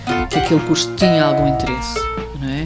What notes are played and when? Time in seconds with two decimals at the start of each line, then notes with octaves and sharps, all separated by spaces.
0.07 B3 F4 A4
0.31 F4 G4 F5 F#5
0.46 A#2 F4
1.00 E4 D#5 F#5
1.67 A#3
1.96 A4